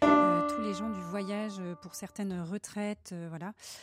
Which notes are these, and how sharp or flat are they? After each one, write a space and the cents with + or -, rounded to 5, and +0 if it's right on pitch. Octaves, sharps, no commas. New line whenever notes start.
D4 +0 E5 +45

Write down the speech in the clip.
euh, tous les gens du voyage pour certaines retraites, voilà.